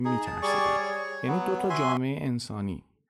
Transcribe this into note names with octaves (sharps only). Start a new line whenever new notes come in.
D#4 G#4
A5
G3 G#4 D5 C#6
C#5
F#3 B3
F#4 E5 G#5 C6